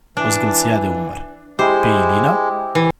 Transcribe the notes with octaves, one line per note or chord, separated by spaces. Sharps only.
E3 D4
G#3 E4 G4 C5
E3